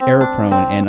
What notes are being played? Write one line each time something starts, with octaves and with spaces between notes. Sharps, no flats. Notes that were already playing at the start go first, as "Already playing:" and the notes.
Already playing: C4
D4
C4